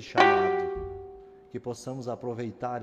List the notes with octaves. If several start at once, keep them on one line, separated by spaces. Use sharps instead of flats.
F#4 G4